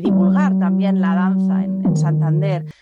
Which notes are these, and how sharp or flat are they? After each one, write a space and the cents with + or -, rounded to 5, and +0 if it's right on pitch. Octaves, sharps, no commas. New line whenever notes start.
F#3 +45
D#3 -25